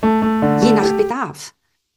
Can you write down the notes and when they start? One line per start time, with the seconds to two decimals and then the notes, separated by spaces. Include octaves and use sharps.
0.03 A3
0.22 A3
0.42 D3
0.62 A3
0.82 G4